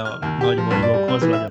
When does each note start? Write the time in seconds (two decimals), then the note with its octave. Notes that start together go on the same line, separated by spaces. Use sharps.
0.05 F6
0.22 D#2
0.41 G4
0.58 F3
0.71 G2
0.82 D5
0.94 G3
1.08 C4
1.22 E3
1.33 E5